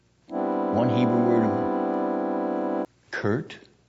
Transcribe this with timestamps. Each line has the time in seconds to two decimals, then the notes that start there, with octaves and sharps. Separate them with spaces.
0.30 G3 B3 C4 D4 E4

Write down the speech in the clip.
One Hebrew word. Curt,